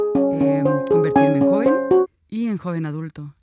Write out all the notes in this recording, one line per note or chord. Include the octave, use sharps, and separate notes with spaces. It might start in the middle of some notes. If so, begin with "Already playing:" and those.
Already playing: G#4
C#4
C#4
C5
G#4
C#4 G#5
C#4
C5
F#4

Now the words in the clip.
eh, convertirme en joven y en joven adulto.